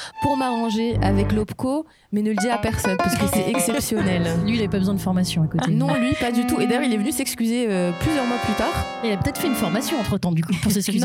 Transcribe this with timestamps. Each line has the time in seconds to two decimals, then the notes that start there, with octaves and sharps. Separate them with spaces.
0.17 A5
0.93 G1 D3
2.38 F#5
2.52 G#3
2.67 A4
2.84 B4
2.99 F4
3.20 C#4
3.33 F#3
3.54 F3
3.69 A#3
3.98 E1 A1 C#6 G6 A#6 E7
5.89 D#5
6.28 B3
7.72 F3 G3 C4 C#5
8.06 F4 G4 D6
8.93 B3
9.35 A3 D4 F5
9.87 G#4 E5 G#5 A#5